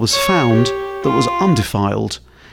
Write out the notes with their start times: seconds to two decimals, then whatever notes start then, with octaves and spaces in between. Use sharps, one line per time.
0.12 C#5
0.53 G4
1.05 F4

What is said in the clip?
was found that was undefiled,